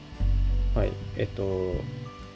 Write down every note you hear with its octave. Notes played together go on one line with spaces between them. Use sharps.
F#1
D#1
A#2 C#3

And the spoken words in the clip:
はい、えっと、